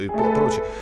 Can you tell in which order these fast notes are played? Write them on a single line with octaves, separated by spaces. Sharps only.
G#4 A3 A4 B4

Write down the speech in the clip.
и прочее.